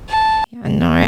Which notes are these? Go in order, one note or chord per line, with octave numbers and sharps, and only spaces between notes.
A5